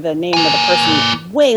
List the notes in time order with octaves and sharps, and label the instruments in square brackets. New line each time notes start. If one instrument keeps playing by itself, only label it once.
[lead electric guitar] A#3 G#5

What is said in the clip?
the name of the person way